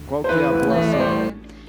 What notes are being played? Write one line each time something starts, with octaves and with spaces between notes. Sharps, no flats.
C5
E3 B4
A1
A1
D5
A2 C5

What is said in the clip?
Qual que é a boa ação? É,